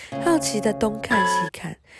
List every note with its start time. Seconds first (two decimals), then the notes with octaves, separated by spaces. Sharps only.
0.12 D2 C#3
1.11 F#3 C4 A4 B5 G#6 A6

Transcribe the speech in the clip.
好奇的东看西看。